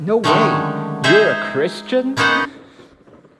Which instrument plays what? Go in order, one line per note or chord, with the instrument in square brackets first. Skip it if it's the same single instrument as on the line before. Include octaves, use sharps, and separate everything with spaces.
[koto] D3 D#3 F#3 G#3 A3 C#4
D#4 G#4 C5 E5
A#3 B3 C#4 D#4 C5 F#5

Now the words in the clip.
No way. You're a Christian?